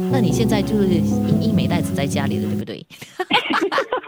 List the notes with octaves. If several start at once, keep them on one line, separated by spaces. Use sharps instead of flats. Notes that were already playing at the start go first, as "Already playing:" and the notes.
Already playing: F#3
B2
C#2
C#4
G#3
G#2
B3
E3
F#2
C#4
F#3
G#2
F#4